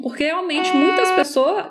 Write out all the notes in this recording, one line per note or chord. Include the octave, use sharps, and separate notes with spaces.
F#4